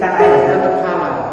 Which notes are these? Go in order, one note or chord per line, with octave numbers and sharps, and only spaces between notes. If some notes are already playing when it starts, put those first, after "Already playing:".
G#4 E5 F#5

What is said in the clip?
ikan air. Tapi tetap salah.